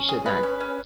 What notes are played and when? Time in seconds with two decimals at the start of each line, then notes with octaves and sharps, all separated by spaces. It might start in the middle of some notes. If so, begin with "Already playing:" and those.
Already playing: C#4
0.09 G#4
0.26 B4
0.43 C#4
0.60 C#4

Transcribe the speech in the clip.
شدند.